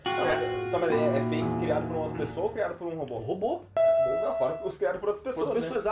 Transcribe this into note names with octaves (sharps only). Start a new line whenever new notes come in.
A2 F4 F#4 G#4 G5
A#2 A#3 D#4 E5 G5 B5 D6
E2 G#4
E5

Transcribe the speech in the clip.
Não, mas, tá, mas é, é fake criado por uma outra pessoa ou criado por um O robô? robô. É, não, fora os criados por outras Por pessoas, outras pessoas, né?